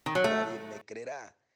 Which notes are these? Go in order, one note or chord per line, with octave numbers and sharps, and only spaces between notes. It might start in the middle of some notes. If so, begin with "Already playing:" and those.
D#3
F#3
A3